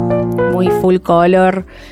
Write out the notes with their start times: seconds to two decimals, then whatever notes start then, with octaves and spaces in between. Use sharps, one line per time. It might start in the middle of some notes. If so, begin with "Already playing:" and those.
Already playing: A#2 F3
0.10 D5
0.38 B4
0.66 G#4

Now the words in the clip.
muy full color,